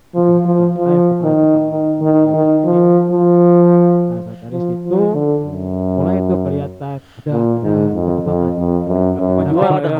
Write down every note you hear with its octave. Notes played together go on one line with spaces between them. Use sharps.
F3
F3
F3
D#3
D#3
D#3
D#3
F3
F3
F3
F3
D3
F#2
A#2
G#2
F2
F2
F2
F#2
F#2